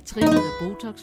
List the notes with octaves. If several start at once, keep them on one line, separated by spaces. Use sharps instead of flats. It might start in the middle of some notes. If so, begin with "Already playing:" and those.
D#4
D#5
D#4
B4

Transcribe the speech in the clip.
trimmet af botox,